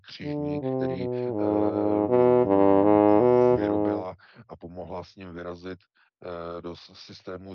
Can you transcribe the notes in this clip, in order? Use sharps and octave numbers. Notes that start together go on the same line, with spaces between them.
D3
C3
B2
G#2
G#2
B2
G2
G#2
B2
G#2